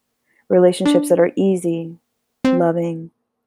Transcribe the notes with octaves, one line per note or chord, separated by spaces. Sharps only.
D4
C4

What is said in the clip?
Relationships that are easy, loving,